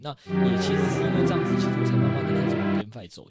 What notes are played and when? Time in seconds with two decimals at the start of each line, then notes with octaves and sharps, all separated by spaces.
0.24 F#2 D#3 F#3 G4
0.53 G#4
0.81 E2 C3 E3 G4
1.10 F4
1.38 B2 G3 E4
1.95 G2 D#3 G3 E4
2.23 F4